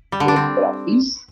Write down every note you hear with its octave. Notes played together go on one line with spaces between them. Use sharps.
G3
D3
D4
C4